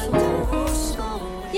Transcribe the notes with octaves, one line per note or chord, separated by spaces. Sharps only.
D#3 F3 C4 D#4 F4 G#4
D#4